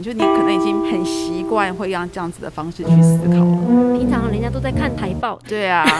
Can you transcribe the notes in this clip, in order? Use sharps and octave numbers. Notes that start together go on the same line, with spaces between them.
E4 G4
E3
F3
B3
C2
D#2